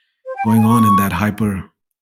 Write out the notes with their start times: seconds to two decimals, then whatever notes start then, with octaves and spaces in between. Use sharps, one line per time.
0.25 C5
0.35 G5
0.46 A#5
0.56 G#5
0.66 C#6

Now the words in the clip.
going on in that hyper